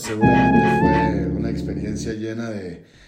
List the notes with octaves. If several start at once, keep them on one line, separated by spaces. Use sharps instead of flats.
C2 C3 F3 G#3 G#5
C#3 F3 A3 C#4 F#4 G#5
D2 C#3 F3 A5